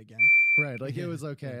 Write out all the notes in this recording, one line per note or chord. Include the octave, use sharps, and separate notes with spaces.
D7